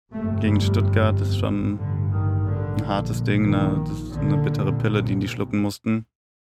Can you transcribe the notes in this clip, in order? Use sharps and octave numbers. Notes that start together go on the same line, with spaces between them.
G1 F2 C3 A3
G3
A1 G2
D3
D#3
D3
A#1 A#2
D#3
C2 A#2 D3